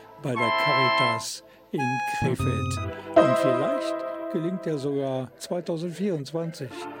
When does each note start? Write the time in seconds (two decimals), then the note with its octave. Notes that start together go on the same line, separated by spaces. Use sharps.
0.36 C4 E4 A5 B5 C6
1.78 G#5
2.22 A#2 E3 C4
2.39 F#2 A2 C3 B3 D#6
3.16 E4 C5 D#5